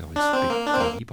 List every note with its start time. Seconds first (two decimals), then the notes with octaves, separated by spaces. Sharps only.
0.16 D4
0.33 C4
0.50 A#3
0.66 D4
0.73 C4
0.81 A#3